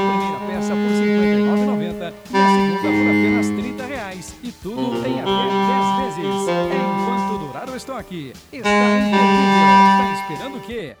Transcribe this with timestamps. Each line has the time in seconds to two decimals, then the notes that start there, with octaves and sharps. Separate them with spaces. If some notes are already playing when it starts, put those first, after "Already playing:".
Already playing: G3
0.40 G#3
2.34 G3
2.83 G#2
4.77 C3
4.91 A#2
5.05 C3
5.26 G3
5.49 G3
6.22 G3
6.47 F3
6.71 G3
8.65 G#3
9.13 G3